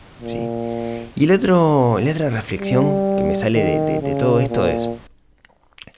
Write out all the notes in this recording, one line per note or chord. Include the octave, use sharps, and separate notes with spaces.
A#2
G3
D#3
C#3
A#2